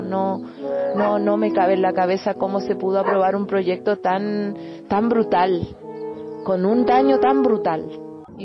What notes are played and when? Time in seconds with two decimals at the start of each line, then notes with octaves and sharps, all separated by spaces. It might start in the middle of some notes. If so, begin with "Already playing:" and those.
Already playing: A2 G#3
0.14 B3
0.58 C#3 G#3 B3 C#4
1.02 E4
1.45 B2 F#3 B3
2.33 B2 G#3 B3 F#4
2.77 G#4
3.20 B2 A3
3.63 F#4
4.07 C#3 E3 G#3
4.94 D#3 G#3 B3 G#4
5.81 D#3 A3 A4
6.25 A4
6.69 B2 F#3 A3 G#4
7.55 D#3 A3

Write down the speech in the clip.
No, no, no me cabe en la cabeza cómo se pudo aprobar un proyecto tan, tan brutal, con un daño tan brutal. Y